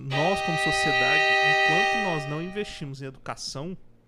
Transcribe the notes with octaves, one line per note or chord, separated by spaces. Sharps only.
G4 D#5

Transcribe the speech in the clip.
Nós, como sociedade, enquanto nós não investimos em educação,